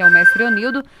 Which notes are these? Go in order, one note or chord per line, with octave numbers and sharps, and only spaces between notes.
G6